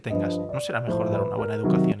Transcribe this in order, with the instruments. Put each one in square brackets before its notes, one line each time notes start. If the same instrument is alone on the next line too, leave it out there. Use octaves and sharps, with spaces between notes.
[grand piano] G2 D3 F3 D#5
D5
A2 F3 A3 C5
B4
A#4
C3 D#3 F#3 A#4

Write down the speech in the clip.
tengas. ¿No será mejor dar una buena educación